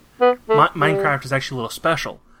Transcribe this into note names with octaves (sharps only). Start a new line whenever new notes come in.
B3
A3
G3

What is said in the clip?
Mi- Minecraft is actually a little special